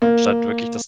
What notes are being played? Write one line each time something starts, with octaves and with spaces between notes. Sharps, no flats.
A#3